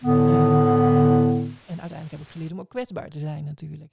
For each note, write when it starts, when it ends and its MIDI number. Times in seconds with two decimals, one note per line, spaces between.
0.03 1.52 45
0.03 1.52 50
0.03 1.52 59